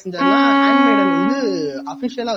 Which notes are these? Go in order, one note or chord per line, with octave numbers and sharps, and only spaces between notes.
C#4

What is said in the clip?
செஞ்சாருன்னா ஹேண்ட்மேடன் வந்து அபிஷியலா